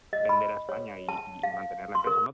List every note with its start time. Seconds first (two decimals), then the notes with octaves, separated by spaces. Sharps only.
0.13 D#5
0.29 B5
0.69 C#5
1.09 A5
1.43 F5
1.95 C6
2.07 A#4